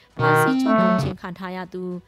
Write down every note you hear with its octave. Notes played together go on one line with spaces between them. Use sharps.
B2 D#3
C4
A3
F#3
F2 C#3